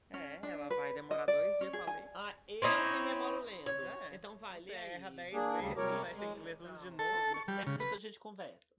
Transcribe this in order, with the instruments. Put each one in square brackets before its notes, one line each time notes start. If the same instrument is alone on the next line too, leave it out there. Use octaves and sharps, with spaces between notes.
[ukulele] C#4
D4
B4
D#5
D5
C#4
G#4
G#5
[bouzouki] C4 C#4 D#4 E4
C#5
[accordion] A#3 D4 G#4
D2 C#3 G3
C3 G3 A#4 C#5 D6
G#3
[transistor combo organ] A4
C#6
G3
C#3
B4